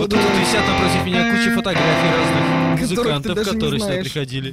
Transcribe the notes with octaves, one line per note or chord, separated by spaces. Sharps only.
B3 F4 A#4 F#5 A5
F2 G4
A#3
E3 C4 D4 E4 F4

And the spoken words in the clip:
Вот да, тут да. висят напротив меня куча фотографий разных музыкантов, которые сюда приходили.